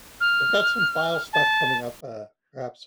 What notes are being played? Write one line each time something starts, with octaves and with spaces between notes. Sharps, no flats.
F6
A5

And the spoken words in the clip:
we've got some file stuff coming up. Uh, perhaps.